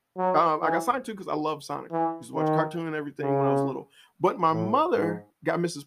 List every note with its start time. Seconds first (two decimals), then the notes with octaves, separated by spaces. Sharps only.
0.18 F#3
0.61 E3
1.92 E3
2.35 D#3
3.22 C#3
4.53 A2
4.96 G#2